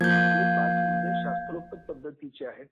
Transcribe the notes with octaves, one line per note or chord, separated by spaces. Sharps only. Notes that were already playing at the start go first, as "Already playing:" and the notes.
F3 A#3 F5 G6 G#6